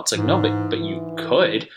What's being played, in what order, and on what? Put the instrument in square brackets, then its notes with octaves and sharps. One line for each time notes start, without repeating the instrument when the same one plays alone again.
[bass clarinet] G#2 [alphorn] E3
[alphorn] E3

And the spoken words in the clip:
It's like, no, but but you could.